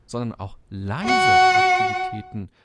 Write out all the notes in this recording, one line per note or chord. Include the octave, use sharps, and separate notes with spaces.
F#4 F#5